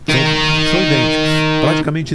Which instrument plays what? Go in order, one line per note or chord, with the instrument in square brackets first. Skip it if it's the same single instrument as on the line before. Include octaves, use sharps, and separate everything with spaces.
[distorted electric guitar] D#4 A#4